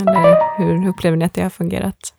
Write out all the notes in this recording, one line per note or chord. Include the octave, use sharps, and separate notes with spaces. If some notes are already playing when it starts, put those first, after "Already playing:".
E5
B5
D5
D#5
A#5